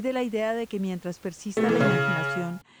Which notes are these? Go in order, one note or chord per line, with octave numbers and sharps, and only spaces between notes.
A3
E3
C#3